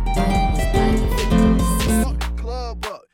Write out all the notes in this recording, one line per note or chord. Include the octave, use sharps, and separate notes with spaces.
G5
F2 E3 G3 F5
G5
E5
E2 B2 A3 C4 G4
A4
B4
C3 F3 A3 C4 C5
C5
A3 F4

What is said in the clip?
mine was 950. Sissy. Fuck the club up.